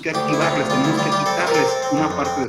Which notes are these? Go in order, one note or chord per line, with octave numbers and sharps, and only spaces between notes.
D2 G4
D2 E4
C3 F4
D2
G3 F4
D2 E4
G3 F4
G3 G4
C4 A4
C3
A#4
C4 A4
C4
C4
F2
F2
C4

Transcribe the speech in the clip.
que activarles, tenemos que quitarles una parte de